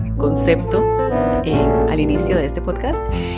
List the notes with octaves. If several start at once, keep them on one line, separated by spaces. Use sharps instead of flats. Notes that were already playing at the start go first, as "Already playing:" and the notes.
G#1 A2 B3 C#4
A4
D#3 B3 D4 E4
A3 C#4 F#4 G#4 A4
A1 E2 G2 D3 G3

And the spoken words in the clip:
concepto al inicio de este podcast